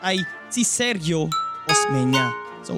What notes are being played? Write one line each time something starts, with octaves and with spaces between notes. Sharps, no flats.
A6
E6
G#4 G#5 D#6 G#6 C#7
A#5 C6 F#6 C#7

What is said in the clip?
ay si Sergio Osmeña. So